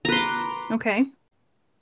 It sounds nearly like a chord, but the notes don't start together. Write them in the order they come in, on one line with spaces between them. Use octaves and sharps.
A#5 B4 C6 D6